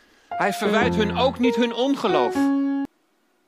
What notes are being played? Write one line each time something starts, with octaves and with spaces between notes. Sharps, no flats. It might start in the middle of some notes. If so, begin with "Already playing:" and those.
F5
G#3
F2
A#4
F#4
C#4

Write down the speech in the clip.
Hij verwijt hun ook niet hun ongeloof.